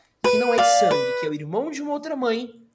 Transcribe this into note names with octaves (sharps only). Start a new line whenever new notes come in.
B4
D5 F5
B4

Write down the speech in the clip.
que não é de sangue, que é o irmão de uma outra mãe,